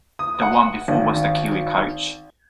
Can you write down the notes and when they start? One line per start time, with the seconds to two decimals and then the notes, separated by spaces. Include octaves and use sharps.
0.19 D#6
0.42 F#5
0.88 G#1